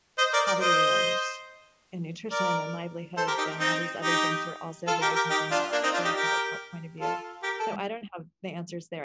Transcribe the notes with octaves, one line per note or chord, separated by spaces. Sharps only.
C5 D#5
A#4 D5
A#4 D5
C5 D#5
A#4 D5
A4 C5
G4 A#4
D#4 G4
C4 D#4
D#4 G4
F4 A4
G4 A#4
G4 A#4
D#4 G4
D4 F4
A#3 D4
C4 D#4
D4 F4
D#4 G4
G4 A#4
F4 A4
G4 A#4
A4